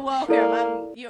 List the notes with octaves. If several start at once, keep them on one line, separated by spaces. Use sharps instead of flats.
A#3 E4 A4 D5